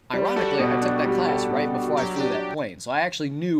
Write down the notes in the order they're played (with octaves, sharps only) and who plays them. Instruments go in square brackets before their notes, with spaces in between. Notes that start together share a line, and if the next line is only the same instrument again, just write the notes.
[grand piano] G3
[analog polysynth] G4
[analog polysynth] F#4 [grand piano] A4
[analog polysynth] G4
[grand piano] B2
D4
G3
A4
B2
D4
[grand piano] F#3 [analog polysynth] G4
[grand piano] D4 [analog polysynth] G4